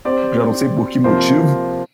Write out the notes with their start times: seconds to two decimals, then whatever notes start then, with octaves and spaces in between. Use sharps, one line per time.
0.05 C4 G4 D5
1.04 C3 F3 A#3 F4 C5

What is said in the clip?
já não sei por que motivo,